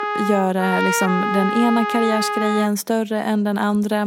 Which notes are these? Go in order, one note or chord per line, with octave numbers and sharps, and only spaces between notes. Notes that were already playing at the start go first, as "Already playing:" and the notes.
Already playing: G#4
A#4
G#4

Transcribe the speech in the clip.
göra liksom den ena karriärsgrejen större än den andra.